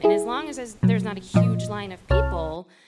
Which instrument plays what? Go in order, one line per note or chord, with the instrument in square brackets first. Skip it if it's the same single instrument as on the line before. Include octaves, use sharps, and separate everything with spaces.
[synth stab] E4 G#4
B2 F#3
G2 A#2 F3 D#5
C2 C3 C#5 A5 F6